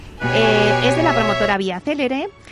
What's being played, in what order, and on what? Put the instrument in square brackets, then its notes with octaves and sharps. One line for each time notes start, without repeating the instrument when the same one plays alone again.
[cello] B2 [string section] G4 G#5 [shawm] B4 [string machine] C#5
[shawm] E5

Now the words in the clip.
Eh, es de la promotora Vía Célere,